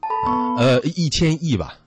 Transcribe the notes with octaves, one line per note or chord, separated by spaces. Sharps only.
A5
A4 B5
B3 C#6